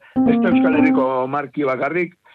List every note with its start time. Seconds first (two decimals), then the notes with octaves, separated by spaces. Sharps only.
0.16 C4
0.26 A#3
0.51 C4
0.73 D4
0.78 C4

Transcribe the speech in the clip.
ez da Euskal Herriko marki bakarrik,